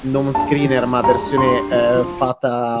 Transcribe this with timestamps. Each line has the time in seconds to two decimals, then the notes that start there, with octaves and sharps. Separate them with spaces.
0.12 G3
0.35 D4 A5
0.58 G4
0.80 G3
1.03 G3 A#5
1.26 D4
1.37 C6
1.49 G4
1.72 F3
1.95 F3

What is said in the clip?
non screener, ma versione eh, fatta...